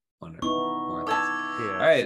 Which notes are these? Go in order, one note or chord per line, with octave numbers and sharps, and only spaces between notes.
B3 D#4 E4 C#6
A4 A5 D6 E6 G#6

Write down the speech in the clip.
one or more or less. yeah. all right.